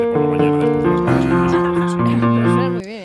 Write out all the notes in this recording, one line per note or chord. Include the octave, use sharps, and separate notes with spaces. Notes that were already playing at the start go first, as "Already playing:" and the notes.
Already playing: A#3
D3
D3
A#3
F3
C2
F3
F3
F3
A#2
A#2
F3